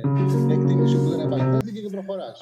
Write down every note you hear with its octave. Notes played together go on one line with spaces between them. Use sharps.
C#3
F#3
A#3
F#3
C#3
A#3
A#3
C#3
C3
C3